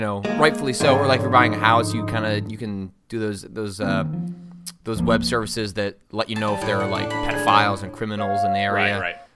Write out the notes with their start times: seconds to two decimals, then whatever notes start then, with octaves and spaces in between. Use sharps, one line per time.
0.25 G#3 A#3
0.80 F2 G#2 D3 C#5
1.34 D#4
3.82 D#3 F3 A#3 C4
4.13 F3
4.95 C2 F3 G3 A#3
6.36 A5
6.48 G3
6.61 A2
6.80 F#5
6.95 D4
7.10 B5
7.31 G#3
7.48 A2
8.17 C#5 F5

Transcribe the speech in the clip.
know, rightfully so. Or like if you're buying a house, you kind of you can do those those uh those web services that let you know if there are like pedophiles and criminals in the area, Right, right.